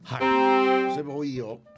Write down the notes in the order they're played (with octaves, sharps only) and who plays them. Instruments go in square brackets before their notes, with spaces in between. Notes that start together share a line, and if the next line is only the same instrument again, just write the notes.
[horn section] C4 [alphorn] G4 [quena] A#5
[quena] G5